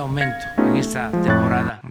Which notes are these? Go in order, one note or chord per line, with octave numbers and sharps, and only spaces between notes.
F5 G#6 A#6 C#7
A3 B3 C#4 D#4 F4 G4
A3
F3 G#3
F2 A2 C#5 C#6 F#6 A6